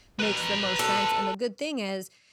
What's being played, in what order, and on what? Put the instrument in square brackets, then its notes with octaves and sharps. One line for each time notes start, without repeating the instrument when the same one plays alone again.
[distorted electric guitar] B4 A#5
[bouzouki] A4